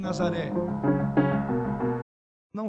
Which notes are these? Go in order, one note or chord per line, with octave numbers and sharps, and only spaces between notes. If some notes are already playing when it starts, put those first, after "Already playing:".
G#1
G#2 F3
G#1
G#2 F3
C#2
C#3 F#3 C#4
C#2
C#3 F#3 C#4
C#2
B2 A#3
C#2
B2 A#3